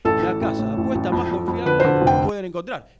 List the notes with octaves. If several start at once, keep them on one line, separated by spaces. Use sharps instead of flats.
A1 A4
E3
A1
A2
A1
A1
F2
F2
F2
D3 B4
D3 C5
F1
G5